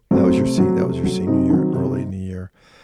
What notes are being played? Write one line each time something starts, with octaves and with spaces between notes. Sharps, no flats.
F#3 A3 C4
C3
F#3
C3
F#3
C3 C4 D#4
D#3 F#3
C3